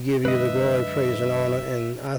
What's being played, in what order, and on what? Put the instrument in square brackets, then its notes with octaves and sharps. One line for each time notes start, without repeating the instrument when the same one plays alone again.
[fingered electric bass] F#2 D3 G#3 [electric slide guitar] B4 D#5 [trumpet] E5